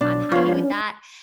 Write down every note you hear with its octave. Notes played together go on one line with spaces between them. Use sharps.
B1 D4
F3 B3 F4 C#5 F5
C#4